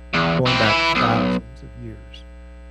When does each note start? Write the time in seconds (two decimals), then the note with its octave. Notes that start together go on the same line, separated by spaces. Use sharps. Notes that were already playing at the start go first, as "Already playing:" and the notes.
0.14 E2
0.47 E3 C4
0.66 E3 E4
0.95 B1